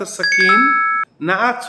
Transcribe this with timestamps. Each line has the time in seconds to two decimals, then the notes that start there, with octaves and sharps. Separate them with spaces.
0.23 G#6
0.32 C#7
0.40 G#6
0.49 E6